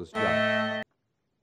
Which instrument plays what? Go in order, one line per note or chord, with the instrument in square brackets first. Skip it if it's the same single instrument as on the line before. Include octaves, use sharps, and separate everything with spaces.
[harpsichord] A2 [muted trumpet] A3 [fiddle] D#5 [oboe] E5